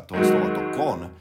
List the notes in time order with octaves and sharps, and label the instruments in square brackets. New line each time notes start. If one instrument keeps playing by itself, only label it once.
[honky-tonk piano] D#3 F#3 G#3 F#4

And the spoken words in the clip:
toho slova, to kon,